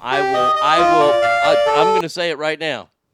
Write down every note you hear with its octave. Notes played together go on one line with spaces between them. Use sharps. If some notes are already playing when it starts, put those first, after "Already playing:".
G4
D#5
D#5
F4
D5
F5
D5
A4